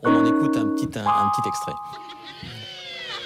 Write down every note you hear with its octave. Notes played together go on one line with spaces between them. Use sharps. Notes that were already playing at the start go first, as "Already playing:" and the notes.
C#4 D#4 A#4 C#6 F#6
G#5 C6 D6 D#6